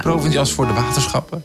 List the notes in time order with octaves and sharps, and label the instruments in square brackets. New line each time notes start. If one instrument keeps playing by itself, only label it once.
[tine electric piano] D2 [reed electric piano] A#3 D#4 G#4 [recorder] F#4
[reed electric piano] D#4 [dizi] F#4 [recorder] G#5